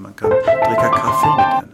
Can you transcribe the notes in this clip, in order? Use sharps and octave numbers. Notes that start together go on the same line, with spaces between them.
A4
C5
E5
A5
C6
D6
C6
A5
G5